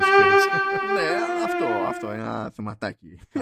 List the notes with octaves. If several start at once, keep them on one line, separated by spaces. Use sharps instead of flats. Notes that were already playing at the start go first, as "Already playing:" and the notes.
Already playing: G4
G4
F4